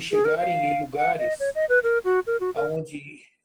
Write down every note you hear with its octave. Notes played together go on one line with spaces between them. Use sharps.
G#4
A#4
F5
F#5
D#5
C#5
D#5
B4
A#4
F#4
A#4
F#4
A#4